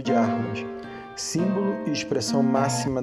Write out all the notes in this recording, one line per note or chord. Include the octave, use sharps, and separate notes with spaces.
A#3 A4 A#4 C5 F5
G4 A4 C#5
G4
A3 D#4 C5
A#3
B2 A4 C#5 F5 A5 A#5